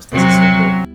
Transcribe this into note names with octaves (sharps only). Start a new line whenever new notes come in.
C3 F#3